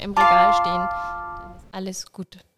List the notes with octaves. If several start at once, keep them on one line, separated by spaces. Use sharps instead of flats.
F4 F5 A5 D6